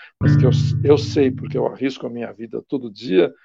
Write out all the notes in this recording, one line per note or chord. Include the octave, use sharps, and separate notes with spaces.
G2 A#2 D3